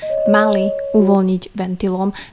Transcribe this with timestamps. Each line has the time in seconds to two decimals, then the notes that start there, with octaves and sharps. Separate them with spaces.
0.02 D#5
0.10 C#5
0.18 D#5
0.26 C#5
0.99 F#4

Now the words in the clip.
mali uvoľniť ventilom